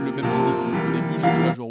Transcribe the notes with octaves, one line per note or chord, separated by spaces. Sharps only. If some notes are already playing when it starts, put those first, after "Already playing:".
Already playing: C3 F3 A#3
C3 F3 A#3 A5
E3 G3 A#3
E3 G3 A#3 F5